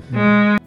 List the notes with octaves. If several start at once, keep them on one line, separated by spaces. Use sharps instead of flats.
G#3